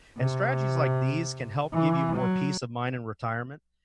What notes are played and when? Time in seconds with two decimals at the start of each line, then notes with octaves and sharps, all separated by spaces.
0.18 C3
1.73 E3
2.16 F#3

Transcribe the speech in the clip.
And strategies like these can help give you more peace of mind in retirement.